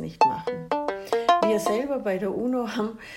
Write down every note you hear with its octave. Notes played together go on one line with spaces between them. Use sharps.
A5
B3
D4
G3
A#3
F4
E4
F4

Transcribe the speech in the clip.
nicht machen. Wir selber bei der UNO haben